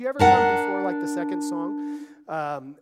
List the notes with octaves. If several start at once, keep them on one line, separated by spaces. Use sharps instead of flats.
D4 A#4 F#5